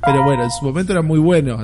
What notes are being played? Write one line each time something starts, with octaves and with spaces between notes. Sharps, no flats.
F5 A#5 B5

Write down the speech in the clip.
pero bueno en su momento era muy bueno.